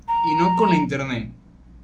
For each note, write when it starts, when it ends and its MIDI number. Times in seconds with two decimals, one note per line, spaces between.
0.08 0.81 82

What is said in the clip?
y no con la internet.